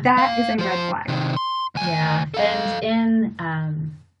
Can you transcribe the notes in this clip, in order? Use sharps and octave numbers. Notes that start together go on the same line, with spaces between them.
A#3 F5
F3 C5
C3 D#3
C6
D2 G#5
A4 F5